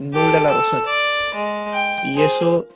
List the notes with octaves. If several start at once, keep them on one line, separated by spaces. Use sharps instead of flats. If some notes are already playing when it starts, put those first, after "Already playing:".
G4 A4
A4 E6
D5
G#3
G5
G#4 C5